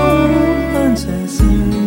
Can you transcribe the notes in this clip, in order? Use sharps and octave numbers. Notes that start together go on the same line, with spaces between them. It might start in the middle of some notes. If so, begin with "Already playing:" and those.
Already playing: D4
E4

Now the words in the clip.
无恨真心